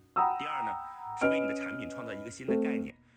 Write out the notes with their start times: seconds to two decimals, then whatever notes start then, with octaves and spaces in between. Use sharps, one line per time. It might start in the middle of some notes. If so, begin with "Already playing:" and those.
0.16 F#5 G5 A#5 B5 D#6 E6
1.21 C#4 B4 D#5 F6 D7
2.47 A3 C4 A4